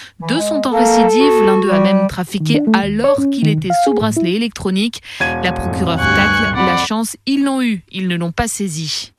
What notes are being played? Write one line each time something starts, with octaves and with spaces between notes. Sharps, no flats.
E3
G#3
A#3 A4
F#4
G3
D#3
D4
A3
D#2
C#5
C#4
D#3
C2
F5
G#4
A2
E4
E1 G#6 D#7
F2 A2
D2 G2 G3 G#5 C#6 F#6
F2 D5 F#5 B5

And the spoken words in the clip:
Deux sont en récidive, l'un d'eux a même trafiqué alors qu'il était sous bracelet électronique. La procureure tacle, la chance, ils l'ont eu, ils ne l'ont pas saisi.